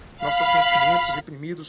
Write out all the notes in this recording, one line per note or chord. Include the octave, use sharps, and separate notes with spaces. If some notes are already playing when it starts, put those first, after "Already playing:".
F5 B5